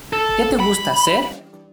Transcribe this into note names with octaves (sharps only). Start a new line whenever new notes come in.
A4
B5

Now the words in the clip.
¿Qué te gusta hacer?